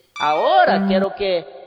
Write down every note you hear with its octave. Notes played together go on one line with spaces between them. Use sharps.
D6
D#5
G3